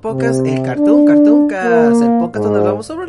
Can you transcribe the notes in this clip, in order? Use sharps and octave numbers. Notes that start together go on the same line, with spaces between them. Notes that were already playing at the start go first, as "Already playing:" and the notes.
C3
D4
A#3
G#2